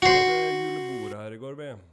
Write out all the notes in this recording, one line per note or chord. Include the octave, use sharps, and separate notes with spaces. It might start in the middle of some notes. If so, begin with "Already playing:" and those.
F#4 C5